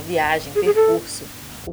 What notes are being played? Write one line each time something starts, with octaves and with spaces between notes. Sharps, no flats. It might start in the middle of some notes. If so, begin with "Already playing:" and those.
G#4
G#4
A4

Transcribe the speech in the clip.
viagem, percurso. O